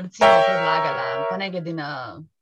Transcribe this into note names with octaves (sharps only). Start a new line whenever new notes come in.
A#4 C#5 E5 G5